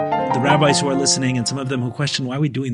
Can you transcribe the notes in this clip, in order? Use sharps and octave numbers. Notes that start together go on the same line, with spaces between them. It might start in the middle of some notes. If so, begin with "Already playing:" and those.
Already playing: D3 D#5 G5
F5 A5
C4
G5 A#5
F3
G5 A#5
F3 F5 A5
F4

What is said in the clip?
the, rabbis who are listening and some of them who question why are we doing